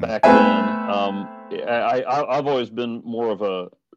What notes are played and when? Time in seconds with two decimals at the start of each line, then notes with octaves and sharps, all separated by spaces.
0.23 A3 B3 C4 B4 E5 G#5